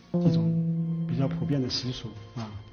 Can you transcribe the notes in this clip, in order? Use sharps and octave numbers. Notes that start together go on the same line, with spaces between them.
F3
E3